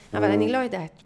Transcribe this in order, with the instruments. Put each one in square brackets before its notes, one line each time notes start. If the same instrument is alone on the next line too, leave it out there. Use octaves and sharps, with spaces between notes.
[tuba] G#2